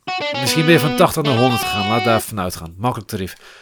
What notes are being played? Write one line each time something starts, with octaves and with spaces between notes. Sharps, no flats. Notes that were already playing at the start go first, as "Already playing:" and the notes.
F#4
D4
C#4
B3
A3
G4
G4
F#4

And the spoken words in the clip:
misschien ben je van 80 naar 100 gegaan, laat daar vanuit gaan, makkelijk tarief.